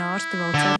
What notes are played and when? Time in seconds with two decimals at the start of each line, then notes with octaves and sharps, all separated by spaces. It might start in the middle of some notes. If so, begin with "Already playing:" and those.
Already playing: E4
0.54 D3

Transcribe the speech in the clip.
ārsti vēl cer,